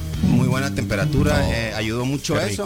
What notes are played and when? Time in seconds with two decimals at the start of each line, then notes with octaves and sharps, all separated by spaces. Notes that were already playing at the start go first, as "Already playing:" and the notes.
0.23 A2 D3 F#3 A#3
0.55 G2
1.01 D3 D#3
1.17 F#1 B1 F#2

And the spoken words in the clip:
Muy buena temperatura. Oh, eh, ayudó mucho eso.